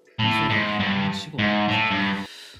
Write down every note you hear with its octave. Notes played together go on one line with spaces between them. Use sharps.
A2
G#2
G2
G#2
A2
G2